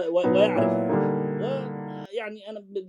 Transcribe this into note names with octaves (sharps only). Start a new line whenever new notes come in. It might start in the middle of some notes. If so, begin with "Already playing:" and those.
B2 F#3 B3 D#4
A#2 F#3 B3 E4
D3 G3 A#3 D#4